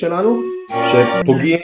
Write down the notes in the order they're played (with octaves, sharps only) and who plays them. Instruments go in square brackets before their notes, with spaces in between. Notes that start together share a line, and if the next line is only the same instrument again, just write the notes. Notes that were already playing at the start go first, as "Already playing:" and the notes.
[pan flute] F#4
[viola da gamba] A#2 C#4 F4 [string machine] A#4 D5 [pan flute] G5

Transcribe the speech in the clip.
שלנו, שפוגעים